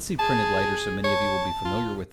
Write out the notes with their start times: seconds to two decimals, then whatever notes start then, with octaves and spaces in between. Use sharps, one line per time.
0.19 G#4 A5
1.04 C#5 A5
1.65 F4